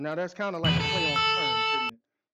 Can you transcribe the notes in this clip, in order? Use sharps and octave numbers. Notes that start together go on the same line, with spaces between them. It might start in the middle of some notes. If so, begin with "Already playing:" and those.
E2 B4 F#7
A4
E6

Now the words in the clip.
Now, that's kind of like a play on terms, isn't it?